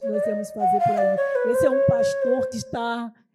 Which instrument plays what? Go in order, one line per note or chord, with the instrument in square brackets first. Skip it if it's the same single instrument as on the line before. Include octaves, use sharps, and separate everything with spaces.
[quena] C#5
D5
D#5
F#5
F5
D5
C#5
B4
C5
C#5
C#5
C5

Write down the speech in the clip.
que nós íamos fazer por ali. Esse é um pastor que está